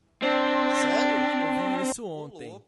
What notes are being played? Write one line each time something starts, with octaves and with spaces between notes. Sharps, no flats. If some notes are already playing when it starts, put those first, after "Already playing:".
C4 D4